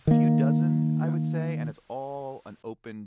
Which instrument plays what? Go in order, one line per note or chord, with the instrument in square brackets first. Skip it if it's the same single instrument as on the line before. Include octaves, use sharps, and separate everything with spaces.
[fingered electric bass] D#3 A#3